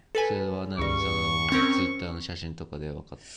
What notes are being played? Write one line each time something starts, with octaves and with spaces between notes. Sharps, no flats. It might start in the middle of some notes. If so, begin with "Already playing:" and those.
A4 B4 G#5
C#2 G2 C#6
C4 C#4 A#4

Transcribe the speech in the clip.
それは何？そのツイッターの写真とかで分かっ